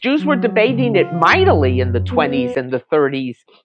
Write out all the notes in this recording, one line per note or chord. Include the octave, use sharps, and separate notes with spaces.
F#3
C#3
F4
F#2
B3